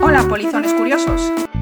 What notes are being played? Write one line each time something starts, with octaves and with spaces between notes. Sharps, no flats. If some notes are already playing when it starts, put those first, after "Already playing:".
Already playing: F#4
E4
D4
E4
E4